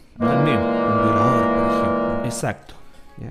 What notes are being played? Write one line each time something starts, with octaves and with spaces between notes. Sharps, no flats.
A#2 E3 G#3 A#3